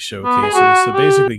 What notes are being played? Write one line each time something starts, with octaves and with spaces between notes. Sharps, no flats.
B3
G#4
F#4
G4